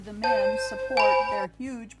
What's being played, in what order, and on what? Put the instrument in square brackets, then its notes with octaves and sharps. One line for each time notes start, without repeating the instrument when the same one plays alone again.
[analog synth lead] C5 [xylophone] A5
[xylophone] G#5 B5